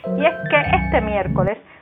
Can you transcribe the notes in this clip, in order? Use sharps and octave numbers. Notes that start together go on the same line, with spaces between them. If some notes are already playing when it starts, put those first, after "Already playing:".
F#3 A#4 C5 E5
E5 G6
D#3 A6
C2 F#2 G#5 C#7
C#3 E3 F3 G3 A3